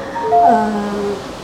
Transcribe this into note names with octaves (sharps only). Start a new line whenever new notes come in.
A#5
A4
F5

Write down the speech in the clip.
eh,